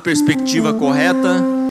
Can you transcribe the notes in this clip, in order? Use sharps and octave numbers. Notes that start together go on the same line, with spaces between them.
D4
C4
A3
C4